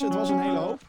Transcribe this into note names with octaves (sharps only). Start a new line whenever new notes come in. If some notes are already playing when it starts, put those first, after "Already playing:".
Already playing: C#4
F#3
C#4
F#3